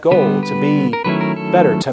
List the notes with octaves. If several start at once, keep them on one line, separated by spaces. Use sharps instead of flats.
D3 G3 B3 B4
B4
A#4
D#3 F#3 A3 C#4 E4 B4
A#4
A4